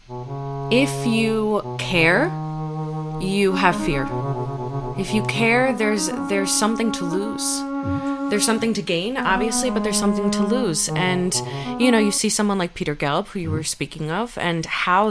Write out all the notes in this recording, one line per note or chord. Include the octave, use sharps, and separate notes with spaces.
B2
C#3
B2
B2
C#3
D#3
C#4
G#3
D#4
C#4
B2
C#3
B2
C#3
B2
C#3
B2
C#3
B2
C#3
C#3
B3
C#4
D#4
B3
C#4
D#4
C#4
D#4
C#4
B3
G#3
B3
B3
G#3
D#3
C#3
B2
B2
C#3
B3
C#4
C#4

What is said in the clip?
if you care, you have fear. If you care, there's there's something to lose. There's something to gain, obviously, but there's something to lose. And you know, you see someone like Peter Gelb, who you were speaking of, and how